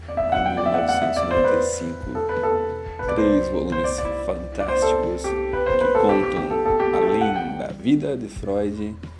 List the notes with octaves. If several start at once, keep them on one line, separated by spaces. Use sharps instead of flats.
D5
E5
F#5
G5
D5
E5
F#5
F#5
E5
D5
C5
B4
A4
B4
A4
B4
D5
C5
C5
D5
D5
D5
C5
A4
G4
B4
C5
B4
A4
G4
G4
G4
A4
A4
G4
A4
A4
F#5
G5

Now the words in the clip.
a 1995. Três volumes fantásticos que contam além da vida de Freud,